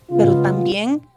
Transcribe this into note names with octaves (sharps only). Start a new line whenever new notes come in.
C#3 G#3 B3 F4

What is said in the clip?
pero también